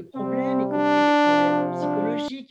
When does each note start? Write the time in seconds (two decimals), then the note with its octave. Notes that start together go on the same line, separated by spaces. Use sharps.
0.15 C3 G3 C4
0.70 D4
1.26 C3 F3
1.82 D4